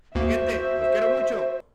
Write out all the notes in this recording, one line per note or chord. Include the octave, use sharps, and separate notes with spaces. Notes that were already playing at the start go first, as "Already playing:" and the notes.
D2 A#3 F#4 C5 E5